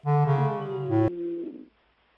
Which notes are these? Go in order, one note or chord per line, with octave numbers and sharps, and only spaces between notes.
D3
C#3
A2